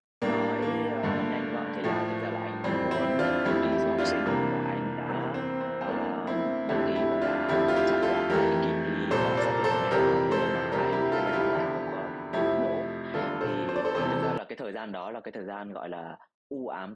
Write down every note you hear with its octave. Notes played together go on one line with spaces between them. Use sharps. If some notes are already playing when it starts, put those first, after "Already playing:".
A2 G3 A#3 D4
A#3
G2 D3 A3
A2 F3 A3
F2 E3 G3 C4
C4 E4
D4 F4
F2 E3 A3 E4 G4
E4 G4
D4 F4
C2 C3 E3 G3 A#3 D4
C2 C3 E3 A#3
C4
C4
C4
E2 E3 A3 A#3 D4
C4 E4
F2 D3 A3 E4 G4
E4 G4
D4 F4
F2 D3 F3 A3 E4 G4
F4
E4 G4
F4 A4
F2 E3 A3 G4 A#4
C2 A#2 G3 A4 C5
A#4 D5
A4 C5
F2 C3 E3 G3 G4 A#4
A4 C5
D2 C3 G3 G4 A#4
E4 G4
F4 A4
F4
E4 G4
E2 D3 F3
F2 C3 F3 A3 E4 G4
E2 D3 G3 F4 A4
A4 C5
C5
D5
A4 C5
E2 C3 E3 G3 A4 C5
A4